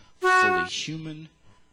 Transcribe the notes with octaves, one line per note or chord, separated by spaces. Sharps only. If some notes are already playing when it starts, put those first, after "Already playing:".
F#4